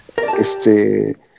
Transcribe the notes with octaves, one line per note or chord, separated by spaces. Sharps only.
A#4
D5
A5
G4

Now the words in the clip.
Este,